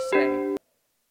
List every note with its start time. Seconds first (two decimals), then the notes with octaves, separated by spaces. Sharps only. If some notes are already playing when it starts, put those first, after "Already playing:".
Already playing: C5
0.13 D4 G4